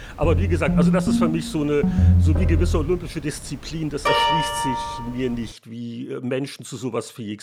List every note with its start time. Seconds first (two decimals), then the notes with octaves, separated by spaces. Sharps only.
0.23 F1
0.68 F3
1.07 A#3
1.83 F#3
1.98 F2
2.35 E1
4.05 A#4 D5